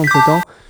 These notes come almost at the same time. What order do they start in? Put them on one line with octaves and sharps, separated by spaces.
B6 G6 D6 A5